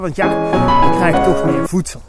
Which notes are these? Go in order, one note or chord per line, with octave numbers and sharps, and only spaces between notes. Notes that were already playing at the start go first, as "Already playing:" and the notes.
E3 G#3 C#4 G#5
B2 F#3 C#4 G#5
B5
C#3 E3 B3 G#5
C#3 G#3 C#4 F#5
E3 C#4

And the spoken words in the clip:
Want ja, je krijgt toch meer voedsel.